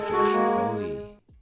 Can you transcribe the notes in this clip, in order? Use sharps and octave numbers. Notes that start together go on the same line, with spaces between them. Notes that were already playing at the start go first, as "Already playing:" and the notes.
Already playing: G#3 A4
F#4
A#3